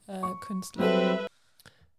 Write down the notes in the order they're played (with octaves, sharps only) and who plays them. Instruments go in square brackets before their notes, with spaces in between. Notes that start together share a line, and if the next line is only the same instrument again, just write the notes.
[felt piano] C#6
[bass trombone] F#3 [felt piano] G3 A4 [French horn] C4 [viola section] B4 E5